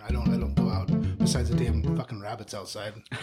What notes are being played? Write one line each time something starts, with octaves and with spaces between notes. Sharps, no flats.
C#2
C#3 F#3 A#3
C#2
C#3 F#3 A#3
F#2
D3 F3 A3
F#2
D3 F3 A3
D#2
C#3 E3
D#2
C#3 E3